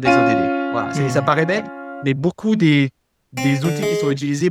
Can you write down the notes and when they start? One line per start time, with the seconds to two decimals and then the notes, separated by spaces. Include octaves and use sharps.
0.05 C#4 F4 D#7
3.37 C4
3.65 D3
3.83 G#3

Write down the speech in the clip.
des ODD. Voilà, ça mmh. paraît bête, mais beaucoup des, des outils qui sont utilisés